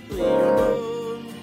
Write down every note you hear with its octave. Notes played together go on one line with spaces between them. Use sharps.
C#2 A#3 C#4 D#4 C5